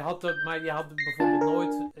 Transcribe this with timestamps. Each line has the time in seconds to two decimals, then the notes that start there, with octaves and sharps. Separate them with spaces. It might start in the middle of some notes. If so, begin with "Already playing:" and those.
0.28 G6
0.98 A#6 C7
1.20 D4 F4 G#5 A5
1.41 A#4